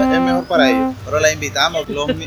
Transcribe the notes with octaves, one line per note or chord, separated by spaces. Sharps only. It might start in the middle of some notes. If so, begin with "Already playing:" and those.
Already playing: C4
C4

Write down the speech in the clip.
es mejor para ellos. Pero la invitamos los,